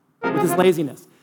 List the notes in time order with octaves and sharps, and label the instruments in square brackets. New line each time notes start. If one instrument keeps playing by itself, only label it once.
[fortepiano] C3 F3 G#3 [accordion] A#4
[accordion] G#4
F4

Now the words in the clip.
with his laziness.